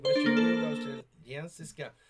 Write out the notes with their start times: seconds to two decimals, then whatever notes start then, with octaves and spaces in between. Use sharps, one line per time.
0.05 C5
0.16 D4
0.26 A#3
0.37 A4